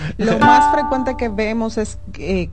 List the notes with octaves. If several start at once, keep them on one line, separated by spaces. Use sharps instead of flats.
D4 G4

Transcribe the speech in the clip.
Lo, lo, más frecuente que vemos es eh,